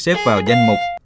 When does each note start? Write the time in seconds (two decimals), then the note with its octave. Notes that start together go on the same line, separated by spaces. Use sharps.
0.14 G#4
0.49 F5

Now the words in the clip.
xếp vào danh mục.